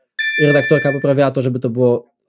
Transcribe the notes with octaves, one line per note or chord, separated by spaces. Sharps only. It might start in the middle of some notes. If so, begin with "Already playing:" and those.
A6 D7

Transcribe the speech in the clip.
I redaktorka poprawiała to, żeby to było